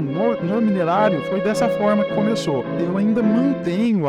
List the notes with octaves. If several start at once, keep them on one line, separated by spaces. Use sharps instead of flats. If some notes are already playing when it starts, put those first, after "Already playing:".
Already playing: C3 D#3 G3 C4
C#5
C3 D#3 G3 C4 C5
E3 G3 B3 D4 C#5
E3 G3 B3 D4 C#5
C#3 E3 A3
C#3 E3 A3 C5
B4
F3 A3 C4 E4 C5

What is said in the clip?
no, no minerário, foi dessa forma que começou. Eu ainda mantenho